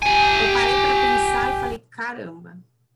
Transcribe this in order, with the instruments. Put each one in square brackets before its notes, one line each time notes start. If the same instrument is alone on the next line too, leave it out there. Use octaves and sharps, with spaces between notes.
[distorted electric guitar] G4 G#5